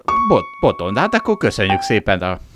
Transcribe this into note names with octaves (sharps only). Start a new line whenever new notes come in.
C#6
G5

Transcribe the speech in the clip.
bot, boton, de hát akkor köszönjük szépen a